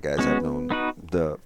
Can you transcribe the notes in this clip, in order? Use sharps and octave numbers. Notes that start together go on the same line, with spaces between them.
G#3 B3 C#4 F#4
B3 D#4 F#4 B4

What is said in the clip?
guys. I've known the